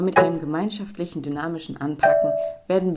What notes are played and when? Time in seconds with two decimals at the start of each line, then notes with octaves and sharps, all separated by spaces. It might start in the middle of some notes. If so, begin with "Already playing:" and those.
0.16 F#3 B4 G#5
2.03 D5 E5 G5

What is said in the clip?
mit einem gemeinschaftlichen, dynamischen Anpacken werden